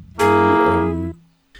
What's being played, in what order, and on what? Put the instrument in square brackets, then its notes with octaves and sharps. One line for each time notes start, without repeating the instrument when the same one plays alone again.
[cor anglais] A#3 [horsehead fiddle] E4 [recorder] G#4